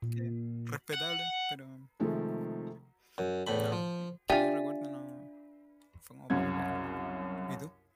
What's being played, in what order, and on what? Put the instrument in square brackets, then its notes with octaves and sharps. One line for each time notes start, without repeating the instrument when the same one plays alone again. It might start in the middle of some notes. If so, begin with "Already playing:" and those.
[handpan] A#2
[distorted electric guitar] F#5
[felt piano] C3 D#3 F3 G#3 A3 G#4
[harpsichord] F#2
E2 A2 B5
F3
[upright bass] D4 [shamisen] F4 G4 [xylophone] D5 E5 G#5
[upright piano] C2 F#2 C#3 G#6